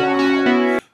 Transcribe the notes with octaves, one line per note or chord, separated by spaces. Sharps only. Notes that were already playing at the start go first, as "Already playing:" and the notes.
Already playing: C#4 F#4
C#4 F#4
F#4
B3 E4